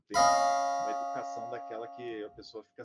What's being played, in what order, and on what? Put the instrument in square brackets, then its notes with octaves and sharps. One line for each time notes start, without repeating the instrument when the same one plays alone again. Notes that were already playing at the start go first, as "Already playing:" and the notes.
[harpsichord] C#4 D#5 F5 B5